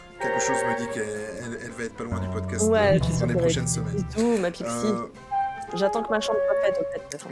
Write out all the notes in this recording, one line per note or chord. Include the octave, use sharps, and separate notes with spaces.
G4 A#4 C5 C#5 A#5
F#2
D2 B2 E3
G5
G#4
C#5